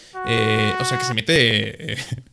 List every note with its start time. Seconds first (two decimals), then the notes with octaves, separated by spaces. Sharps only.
0.16 F#4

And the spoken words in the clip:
Eh, o sea que se mete